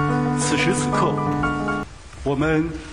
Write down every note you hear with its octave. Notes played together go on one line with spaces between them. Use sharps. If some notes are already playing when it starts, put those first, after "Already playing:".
Already playing: D3 C#6 F6
B3
B3
B3
B3
D3
G#3 B5 D6
D3
B5 D6
D3
D3 C#6 F6
G#3
C#6 F6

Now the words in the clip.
此时此刻。我们